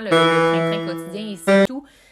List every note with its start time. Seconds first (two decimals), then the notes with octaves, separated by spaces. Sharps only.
0.12 E3
1.47 G3